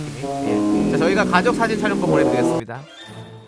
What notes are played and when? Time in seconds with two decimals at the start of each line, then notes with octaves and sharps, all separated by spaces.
0.22 C#3
0.45 G#2
0.72 E1
1.03 B1
1.44 E1
1.82 C2
2.05 D#2
2.24 B2
2.41 E3